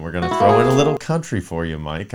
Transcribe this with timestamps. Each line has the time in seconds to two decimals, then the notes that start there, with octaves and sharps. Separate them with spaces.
0.22 F#4
0.31 E4
0.40 A#3
0.49 G#4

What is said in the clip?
We're going to throw in a little country for you, Mike.